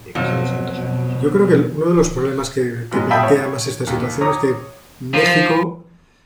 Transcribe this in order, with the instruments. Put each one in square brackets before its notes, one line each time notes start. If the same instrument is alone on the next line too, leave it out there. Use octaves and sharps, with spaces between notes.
[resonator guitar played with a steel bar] F2 F#3 [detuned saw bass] B2
[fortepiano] B2 F#3 G#3
E5 F5 G5 A5 B5 D#6
C#5
D#2
C#5 A#5 D6 D#6
[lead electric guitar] F3